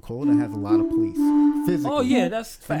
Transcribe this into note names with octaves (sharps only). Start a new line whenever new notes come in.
D4
E4
D4
B3